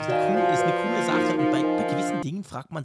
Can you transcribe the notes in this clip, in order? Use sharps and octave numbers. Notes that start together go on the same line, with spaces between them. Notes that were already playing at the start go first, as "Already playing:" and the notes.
Already playing: D#3
F#4 D5 F5 G#5
F3 F#4
B4 D5 F5
A#3
D#4 F#4 A#4
F3 D#4
A#4 D#5 G#5
D4